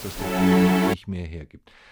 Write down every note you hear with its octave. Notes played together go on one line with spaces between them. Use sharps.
F#3 C#4 E4 A4